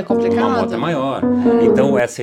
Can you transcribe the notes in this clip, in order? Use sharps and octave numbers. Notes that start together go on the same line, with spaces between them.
A#3
B3
A#3
A3
G#3